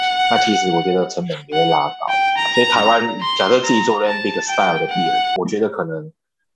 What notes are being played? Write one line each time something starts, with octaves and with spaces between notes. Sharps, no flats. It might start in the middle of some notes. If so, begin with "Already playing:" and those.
Already playing: F#5
F#5
G5
A#5
C6
A#5
A5
G5
F#5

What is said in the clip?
那其实我觉得成本也会拉高。所以台湾假设自己做 Lambic Style 的 beer，我觉得可能